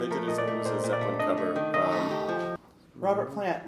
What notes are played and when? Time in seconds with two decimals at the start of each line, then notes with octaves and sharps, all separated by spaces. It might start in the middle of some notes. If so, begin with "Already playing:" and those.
Already playing: F3
0.11 A3 A#4
0.28 A#2 D#5
0.38 D5
0.48 A3
0.65 A#2 C5
0.84 A#2
0.93 D5
1.01 A3
1.20 D4 D#5
1.38 A3
1.56 D#3
1.74 D#3 D#5
1.92 A3
2.11 G4
2.28 F3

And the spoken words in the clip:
They did a, it was a Zeppelin cover. Um, Robert Plant.